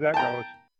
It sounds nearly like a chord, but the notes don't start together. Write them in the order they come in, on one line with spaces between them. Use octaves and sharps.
A5 G5 A#5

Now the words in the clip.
that goes.